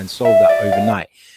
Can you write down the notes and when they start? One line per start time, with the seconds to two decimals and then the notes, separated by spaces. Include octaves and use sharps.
0.25 E5
0.49 D5
0.72 F5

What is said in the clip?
and solve that overnight.